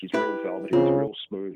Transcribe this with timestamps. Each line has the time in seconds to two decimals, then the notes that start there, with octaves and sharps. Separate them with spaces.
0.14 E4 G4 B4
0.73 C#3 C4 F4